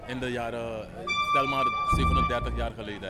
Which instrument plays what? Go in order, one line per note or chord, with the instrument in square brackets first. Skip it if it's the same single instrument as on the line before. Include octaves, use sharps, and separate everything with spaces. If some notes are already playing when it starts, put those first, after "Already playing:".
[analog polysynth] D6
[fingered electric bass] D#1 A#1 E2
A#1